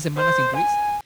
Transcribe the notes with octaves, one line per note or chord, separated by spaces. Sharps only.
C5
G#5